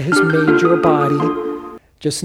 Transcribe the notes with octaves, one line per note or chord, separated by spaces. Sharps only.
D4 G4 F6
G6
A#3 D4 F4 A4 F6
D#6
A#3 D4 F4 A4 D#6
D#6
A#3 D4 F4 A4 C6